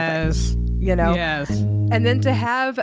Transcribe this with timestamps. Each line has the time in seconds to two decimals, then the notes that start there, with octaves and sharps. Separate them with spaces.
0.23 A#1
1.49 G#2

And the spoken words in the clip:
thing. you know Yes. and then to have